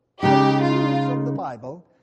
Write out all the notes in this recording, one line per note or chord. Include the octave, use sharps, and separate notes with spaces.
C#3 G#3 D#4 G4
F4